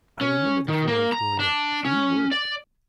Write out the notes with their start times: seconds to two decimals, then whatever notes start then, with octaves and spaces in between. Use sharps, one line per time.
0.21 C#4
0.68 D#3
0.88 A#3
1.12 A#5
1.40 D4
1.85 C#4
2.32 D5